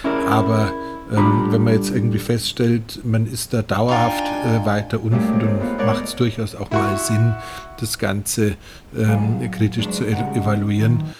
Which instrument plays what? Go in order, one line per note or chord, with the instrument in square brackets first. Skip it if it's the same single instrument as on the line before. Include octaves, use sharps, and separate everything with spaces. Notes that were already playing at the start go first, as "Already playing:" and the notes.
[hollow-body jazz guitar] C#4 E4 G#4 A#4 D5
D3 G3 D4 F4 A#5 B5
[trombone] D4 [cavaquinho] D#4 F4 [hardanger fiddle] G5 G#5
[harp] F#2 A#2 G3 A3 C#4 D4
G#3 C4
A#2
A2 B3 F4
G#3 A3 A#4 C#5 D5 F#5
[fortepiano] E4 F#4 C#6
[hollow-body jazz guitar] B1 C3 G3 G#4 F5 G#5
A#2 F#3
F#3 G#3 D4
C#3 G3 G#3 D#4 F#4
F#2 D#3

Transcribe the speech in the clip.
Aber ähm, wenn man jetzt irgendwie feststellt, man ist da dauerhaft äh, weiter unten, dann macht es durchaus auch mal Sinn, das Ganze ähm, kritisch zu evaluieren.